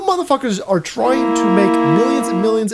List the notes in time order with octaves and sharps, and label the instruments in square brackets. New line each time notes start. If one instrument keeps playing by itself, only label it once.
[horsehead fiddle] A#3 E4